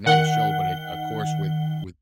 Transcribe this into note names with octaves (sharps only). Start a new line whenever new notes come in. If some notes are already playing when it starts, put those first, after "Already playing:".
D#3 F#5 G7